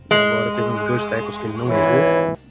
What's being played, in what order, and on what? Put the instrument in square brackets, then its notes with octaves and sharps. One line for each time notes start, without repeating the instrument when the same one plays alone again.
[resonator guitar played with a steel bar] G#3
[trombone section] G#1 E3 B4 [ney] C#5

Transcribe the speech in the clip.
E agora teve uns dois tackles que ele não errou.